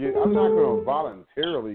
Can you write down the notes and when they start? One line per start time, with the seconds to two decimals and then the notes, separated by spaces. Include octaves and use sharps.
0.06 G4
0.15 G#4
0.25 G#3
0.35 A4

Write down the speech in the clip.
get. I'm not going to voluntarily